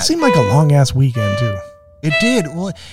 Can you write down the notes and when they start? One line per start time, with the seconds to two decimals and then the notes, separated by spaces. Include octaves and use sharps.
0.20 B4
1.16 D5
2.11 E5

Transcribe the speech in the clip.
seemed like a long ass weekend too. It did. Well,